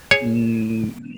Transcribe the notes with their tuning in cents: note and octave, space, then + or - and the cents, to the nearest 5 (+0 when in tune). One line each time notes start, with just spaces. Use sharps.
G#4 +0 C#5 +0